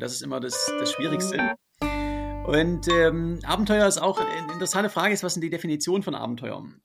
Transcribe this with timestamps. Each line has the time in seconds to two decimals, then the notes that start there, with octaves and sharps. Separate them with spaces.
0.52 B4 C5 D5
0.68 D4
0.93 D#5
1.08 F#3
1.39 A#3 A4 C#5 G5 A#5
1.82 G1 D4
2.90 C#6
4.17 A4
4.49 D#5
4.73 D#5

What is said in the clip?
Das ist immer das, das Schwierigste. Mhm. Und ähm, Abenteuer ist auch eine interessante Frage, ist, was ist die Definition von Abenteuer?